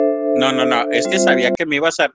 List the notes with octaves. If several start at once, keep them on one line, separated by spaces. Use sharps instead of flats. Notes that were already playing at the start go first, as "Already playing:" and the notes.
Already playing: D4 A4 C5 E5
G3 C4 F4 C5 E5